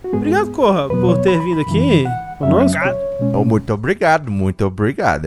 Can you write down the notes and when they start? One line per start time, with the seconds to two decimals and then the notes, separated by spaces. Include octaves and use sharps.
0.04 F#4
0.13 G#2 G#3 B3 G#4
0.89 E2 B2 F#3 B3 B4
1.09 C#5
1.28 B5
1.40 B5
1.53 B5
1.66 F#2 C#3 E3
2.05 F#5
2.43 F#2 C#3 F#3 C#4 E5
2.82 C#5
3.20 B2 G#3 C#4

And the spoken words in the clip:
Obrigado, Corra, por ter vindo aqui conosco. Obrigado. Oh, muito obrigado, muito obrigado.